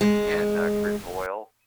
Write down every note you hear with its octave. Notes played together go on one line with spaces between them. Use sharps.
G#3